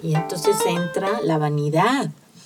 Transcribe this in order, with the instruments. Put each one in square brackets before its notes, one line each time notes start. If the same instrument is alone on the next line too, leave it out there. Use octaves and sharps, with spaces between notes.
[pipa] D3 A3 G4
A4
A#4
C5
D5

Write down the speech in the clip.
Y entonces entra la vanidad.